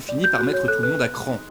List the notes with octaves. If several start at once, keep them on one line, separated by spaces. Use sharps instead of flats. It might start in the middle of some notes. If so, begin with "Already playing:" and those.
D5
F#4 G6
F#4 F#6
C#5 G6
A4 F#6
B4 F#6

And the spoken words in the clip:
fini par mettre tout le monde à cran.